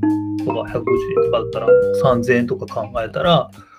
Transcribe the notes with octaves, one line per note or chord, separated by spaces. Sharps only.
D#4
A#5
G4
A#4
B4